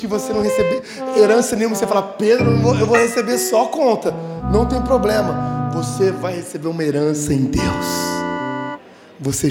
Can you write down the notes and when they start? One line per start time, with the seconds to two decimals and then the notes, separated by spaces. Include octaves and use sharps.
0.11 C4
0.45 C5
0.97 C4
1.69 G3
2.39 F1 C2 G2 G4 D7
2.94 D#6 A#6 B6 D#7 E7
3.31 F#4
4.00 E3
4.41 C2 B3
4.91 A#2 D3
7.11 D3
7.57 F2 D4 B5
8.40 C3